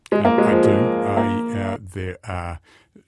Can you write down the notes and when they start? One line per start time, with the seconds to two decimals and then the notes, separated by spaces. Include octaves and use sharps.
0.12 G#3
0.25 A#3
0.38 G#3
0.51 F3
0.64 G#3
1.17 A#3